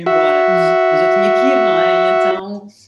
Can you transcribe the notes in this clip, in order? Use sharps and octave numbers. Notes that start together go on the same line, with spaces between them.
F#4 E5